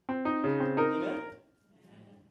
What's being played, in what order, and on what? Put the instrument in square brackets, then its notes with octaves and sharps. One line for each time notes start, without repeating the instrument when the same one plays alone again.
[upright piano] C4
D#4
C#3
C4
D#4 A#4